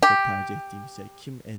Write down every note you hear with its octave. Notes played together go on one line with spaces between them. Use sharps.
G4